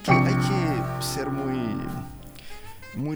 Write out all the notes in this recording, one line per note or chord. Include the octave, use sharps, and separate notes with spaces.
A#1 C3 G5 C#6 C#7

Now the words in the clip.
que, hay que ser muy, muy